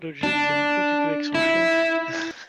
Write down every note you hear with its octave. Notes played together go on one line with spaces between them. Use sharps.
D4
E4